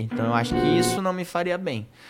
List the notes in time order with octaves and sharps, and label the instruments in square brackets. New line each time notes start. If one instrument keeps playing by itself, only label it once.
[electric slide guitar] D3 A#3 B3
[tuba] A#1 [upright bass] F3 [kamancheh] F#4 C5